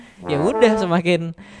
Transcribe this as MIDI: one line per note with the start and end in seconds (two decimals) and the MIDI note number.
0.22 0.52 41
0.52 0.81 57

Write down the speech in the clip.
ya udah semakin